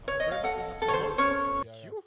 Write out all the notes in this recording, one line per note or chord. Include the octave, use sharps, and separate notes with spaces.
C#5
D#5
F5
A4 F#5
A4
C#5
C5
C#4 C#5